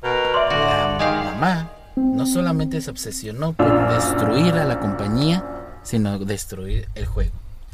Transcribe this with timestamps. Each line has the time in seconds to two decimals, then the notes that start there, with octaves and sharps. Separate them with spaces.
0.04 B2 A#4
0.34 D5 E5 C6
0.50 D3 F#4
0.99 D#3 G#3 G4 F5
1.97 C4
3.59 A#1 F#2 D4 F4 E6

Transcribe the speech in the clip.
la mamá no solamente se obsesionó por destruir a la compañía, sino destruir el juego.